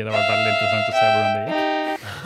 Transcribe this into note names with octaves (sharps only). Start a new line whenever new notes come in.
E5 F5
E5 G5
D#4 G4